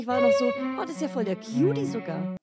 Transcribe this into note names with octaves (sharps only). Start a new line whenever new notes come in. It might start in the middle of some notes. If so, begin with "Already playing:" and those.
C#5
C4
F#3
A3
C#3
F#3